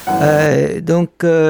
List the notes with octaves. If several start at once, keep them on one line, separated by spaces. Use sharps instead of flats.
G1 F#2 E3 F#5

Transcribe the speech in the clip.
donc,